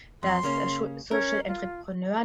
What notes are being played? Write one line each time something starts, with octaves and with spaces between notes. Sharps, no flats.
F2 C6
C#3 A#3 C#4
C#4 A#4
F4